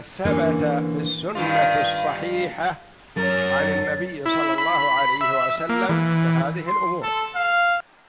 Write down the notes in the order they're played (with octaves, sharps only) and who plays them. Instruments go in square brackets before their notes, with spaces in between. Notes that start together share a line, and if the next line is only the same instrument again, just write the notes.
[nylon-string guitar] D3 E3 A3 A#3 C#4
[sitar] G2 D#3 F4
[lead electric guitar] F#2 [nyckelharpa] A#4 C#5 [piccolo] A6
[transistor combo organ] E4
B5
E5
A#3
E3
[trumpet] C6
A4
F5